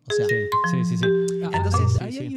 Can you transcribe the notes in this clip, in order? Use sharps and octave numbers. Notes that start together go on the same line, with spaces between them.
G#4
A#6
C6
F3
G4
F#2
A#2